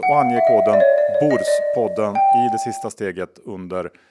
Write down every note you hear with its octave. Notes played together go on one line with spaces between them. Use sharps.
F#5
F5
E5
D#5
D5
C#5
D5
C#5
D#5
D5
G5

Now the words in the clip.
och ange koden BORSPodden i det sista steget under